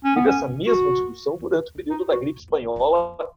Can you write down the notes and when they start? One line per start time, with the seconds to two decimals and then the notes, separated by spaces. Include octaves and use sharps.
0.04 C#4
0.16 B3
0.27 C#4
0.67 F#4
1.90 D#4
2.12 F#4